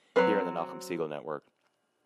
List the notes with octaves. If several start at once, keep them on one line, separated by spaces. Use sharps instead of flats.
F#3 C4 B4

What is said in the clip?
here in the Nachum Segal Network,